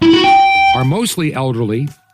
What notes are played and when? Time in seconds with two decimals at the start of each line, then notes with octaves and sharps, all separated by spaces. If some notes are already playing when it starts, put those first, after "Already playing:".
0.02 E4
0.13 F#4
0.24 G5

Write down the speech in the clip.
are mostly elderly